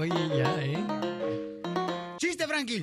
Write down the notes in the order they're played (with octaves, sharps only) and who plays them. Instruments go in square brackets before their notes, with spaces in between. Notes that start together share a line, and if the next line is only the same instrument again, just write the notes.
[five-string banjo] F#4
F3 F4
[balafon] D#4 A#4 C#5
[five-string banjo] F#3 F#4
[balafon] G#3 [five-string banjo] F4
[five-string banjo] D#4
F3 F4
[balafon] D#4 A#4 C#5
[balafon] F3 [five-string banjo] F4
[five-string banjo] F#4
F3 F4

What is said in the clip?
Oye, ya, ¿eh? Chiste, Frankie.